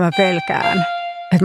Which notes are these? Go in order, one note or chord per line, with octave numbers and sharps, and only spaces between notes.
G5
F5